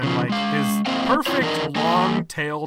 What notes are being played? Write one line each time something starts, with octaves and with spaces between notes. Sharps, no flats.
C#3 F3
G#3 F5
A#3 C4 C5 D#5 F5 G5
C4 D4 E4 F4 C5 C#5
E2 D#3 D4 A#4 D#5
E3 A#3 A4 D#5 G#5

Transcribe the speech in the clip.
in like his perfect long tail